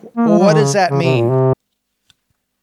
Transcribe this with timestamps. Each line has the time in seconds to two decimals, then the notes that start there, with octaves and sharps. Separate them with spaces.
0.17 A#3
0.28 G#3
0.39 G3
0.50 D#3
0.61 C#3
0.89 C#3
1.02 C3
1.16 A#2
1.29 C3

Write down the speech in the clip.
Well, what does that mean?